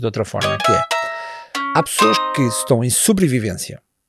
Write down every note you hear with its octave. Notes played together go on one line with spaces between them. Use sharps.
G4 C#5 D#5
E5 G#5
E5 A#5
C#4
C4 D#4 C6 D#6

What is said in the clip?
de outra forma, que é, há pessoas que estão em sobrevivência.